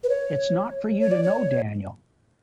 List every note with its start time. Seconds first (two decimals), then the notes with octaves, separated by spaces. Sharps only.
0.04 B4
0.09 C#5
1.00 C#5
1.11 D5
1.24 C#5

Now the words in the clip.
it's not for you to know, Daniel.